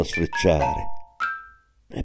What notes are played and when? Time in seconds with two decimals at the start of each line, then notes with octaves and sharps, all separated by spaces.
0.13 A6 D7
0.33 A#5 G#6
0.60 C#5 F5 A5 A#5
1.20 E6 F6 G6